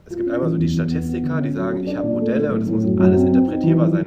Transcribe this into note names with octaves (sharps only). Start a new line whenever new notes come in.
F4
C#4
E3
E2
E2
B3
B3
D3
C#4
F#3
C#4
D4
A#2
A3
A3
A2
A2
F#2
F#2
C4
C4
D#4
E3
F3